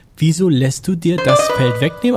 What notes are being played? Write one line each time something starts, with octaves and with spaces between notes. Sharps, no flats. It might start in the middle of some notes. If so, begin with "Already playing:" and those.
C5
D5
D#5
B4